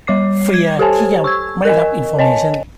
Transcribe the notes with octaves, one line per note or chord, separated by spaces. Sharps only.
G3 C#5 D6 C7
G#6
G4 A4 C5 C#5 G#5 A5
C#6 E6 G#6
A#4 D#5 G#5
C#5 D#5 G#5 A5